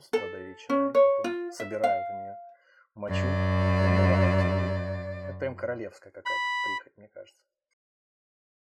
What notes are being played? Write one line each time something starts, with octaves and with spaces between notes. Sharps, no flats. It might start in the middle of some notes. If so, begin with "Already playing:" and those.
A4
C#4
C#5
F4
E5
F5
F#2 D5
B5